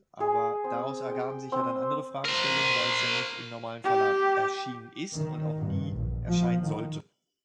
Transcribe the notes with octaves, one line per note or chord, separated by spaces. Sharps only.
G#4
C4
G5
C4
A#4 C5
G4
D#3
G2
A#1
F3
D#3